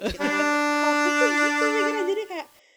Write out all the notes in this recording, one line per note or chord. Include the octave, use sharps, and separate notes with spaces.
G3 D4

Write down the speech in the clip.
Gitu. kalau aku tuh gitu mikirnya jadi kayak